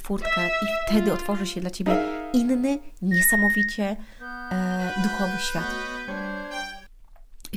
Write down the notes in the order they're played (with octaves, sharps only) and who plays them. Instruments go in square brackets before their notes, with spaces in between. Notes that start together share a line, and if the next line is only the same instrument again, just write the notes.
[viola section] E5
F4
[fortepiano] D#4 G#4 A#4 E5 F5
[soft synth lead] A#6
[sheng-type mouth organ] B3 [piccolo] G6
[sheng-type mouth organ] F#4 B5 [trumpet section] B4
[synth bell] A3 B3 F#4 [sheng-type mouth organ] C#5 D#5
[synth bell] G3 C#5 G#6 [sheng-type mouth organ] D4 C5
[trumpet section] G5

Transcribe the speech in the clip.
furtkę, i wtedy otworzy się dla ciebie inny, niesamowicie e, duchowy świat. I